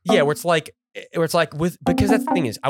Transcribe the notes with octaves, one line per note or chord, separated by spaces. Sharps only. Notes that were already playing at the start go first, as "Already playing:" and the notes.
A3 B3
A#3 C4
C4
B3 C#4
D#4
C4 D4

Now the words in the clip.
Yeah, where it's like, eh, where it's like with because that's the thing is, I